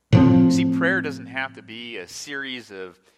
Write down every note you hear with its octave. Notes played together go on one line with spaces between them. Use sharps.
A2 F3 C4